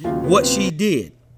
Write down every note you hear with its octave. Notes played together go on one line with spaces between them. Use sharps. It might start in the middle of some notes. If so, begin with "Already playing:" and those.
D#2 C#3 F#3 F4
B3
C4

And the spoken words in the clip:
what she did.